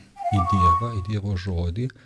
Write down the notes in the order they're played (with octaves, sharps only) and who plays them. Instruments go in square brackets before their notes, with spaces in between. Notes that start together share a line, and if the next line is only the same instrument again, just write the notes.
[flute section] G5
F5
F#5
D6
C#6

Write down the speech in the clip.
į Dievą, į Dievo žodį